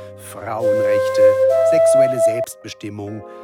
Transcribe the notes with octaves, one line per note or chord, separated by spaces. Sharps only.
C5
E5